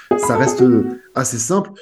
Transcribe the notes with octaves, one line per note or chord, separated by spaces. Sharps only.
G#4
B5
A4
G#4
F#4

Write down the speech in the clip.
ça reste assez simple.